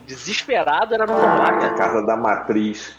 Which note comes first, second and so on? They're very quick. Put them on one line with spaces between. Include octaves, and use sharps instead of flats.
A3 G3 F4 E3